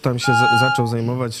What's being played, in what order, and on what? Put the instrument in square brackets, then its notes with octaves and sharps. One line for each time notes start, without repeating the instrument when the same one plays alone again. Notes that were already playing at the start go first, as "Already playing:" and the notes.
[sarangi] G#5 [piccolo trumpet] F6